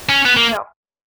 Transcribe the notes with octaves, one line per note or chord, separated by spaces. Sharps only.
C#4
B3
A#3